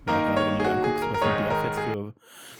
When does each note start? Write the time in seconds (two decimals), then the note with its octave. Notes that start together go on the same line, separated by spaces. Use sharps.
0.08 D#3 A#3 D#4 A#4
0.37 C#5
0.60 G#4
0.64 F#4
0.84 G#4
1.02 A#4
1.14 A#4
1.21 G#2 D#3 G#3 D#4 C#5
1.50 A#4
1.77 G#4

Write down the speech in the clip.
Ja, gerade wenn du dir anguckst, was die Bears jetzt für